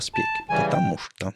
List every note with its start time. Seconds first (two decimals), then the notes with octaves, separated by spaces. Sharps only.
0.14 A5
0.50 C#3 E3 G3 G#5
0.74 G5